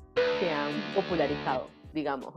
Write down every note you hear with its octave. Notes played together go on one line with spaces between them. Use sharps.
D2 B4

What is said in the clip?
se han mm. popularizado, digamos.